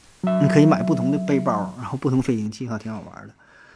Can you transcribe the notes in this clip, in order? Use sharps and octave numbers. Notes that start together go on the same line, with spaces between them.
F#3 E5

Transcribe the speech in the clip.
你可以买不同的背包，然后不同飞行器哈，挺好玩的。